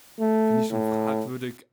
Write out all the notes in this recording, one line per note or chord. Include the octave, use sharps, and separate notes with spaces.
A3
A2